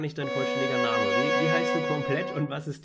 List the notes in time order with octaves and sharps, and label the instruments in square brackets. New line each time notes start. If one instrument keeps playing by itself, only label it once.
[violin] B3 C#5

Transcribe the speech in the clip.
nicht dein vollständiger Name. Wie, wie heißt du komplett und was ist